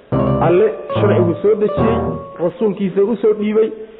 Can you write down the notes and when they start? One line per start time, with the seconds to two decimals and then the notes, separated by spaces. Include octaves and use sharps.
0.12 C#2 C3 E3 D5
0.19 C#5
0.27 D5
0.90 C#5
0.95 A2 F3 G#3 D5
1.68 D5
1.77 E2 B2 G3 A#3 C#5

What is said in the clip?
alle sharcigu soo dejiyey rasuulkiisa u soo dhiibay